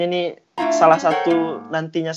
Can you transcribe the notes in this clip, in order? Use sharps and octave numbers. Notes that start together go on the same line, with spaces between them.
A3 D4 E4 F4 A#5
G#2 C#4
A4 A#4 C5 C#5 F#5 G5
G#2 A#3